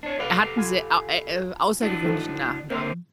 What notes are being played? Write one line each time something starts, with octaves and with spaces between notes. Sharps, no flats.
D4 C#5
G4 A4 B4 F5
F4 G#5 B5
D4 E4 F#4
D#3 F3 A3
D3 A#3 C4 A#4 C5 E5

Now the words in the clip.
er hat einen sehr äh, äh, außergewöhnlichen Nachnamen.